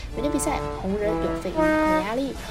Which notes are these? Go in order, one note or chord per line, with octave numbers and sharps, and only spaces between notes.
D3
E3
D#4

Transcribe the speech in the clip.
明天比赛，红人有费赢不可压力。